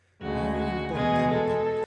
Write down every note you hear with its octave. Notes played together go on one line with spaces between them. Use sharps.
D2 C#3 G#3 F#4
F#4
E2 B2 G#3 G#4
A4